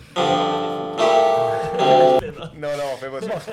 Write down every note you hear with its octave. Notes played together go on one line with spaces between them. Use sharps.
G2 D3 F3
A#2 A3 E4 G4
D2 C3 G3